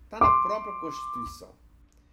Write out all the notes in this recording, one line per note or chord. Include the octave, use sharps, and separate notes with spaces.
C6 D6